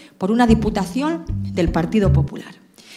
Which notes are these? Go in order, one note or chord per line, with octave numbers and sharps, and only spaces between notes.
D2 D#3
F3
G2
A#3 B3
D#2 C#3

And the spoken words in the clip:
por una diputación del Partido Popular.